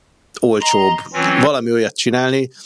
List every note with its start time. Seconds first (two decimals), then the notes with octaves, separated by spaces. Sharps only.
0.61 D#5 A#5 C6
1.13 E3 F#3 C4 C#4 F4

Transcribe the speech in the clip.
olcsóbb, valami olyat csinálni,